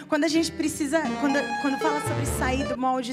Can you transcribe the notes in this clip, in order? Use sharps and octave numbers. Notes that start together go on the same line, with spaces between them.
A#3
G#5
A4
A#2
D2
D5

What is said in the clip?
quando a gente precisa, quando, quando fala sobre sair do molde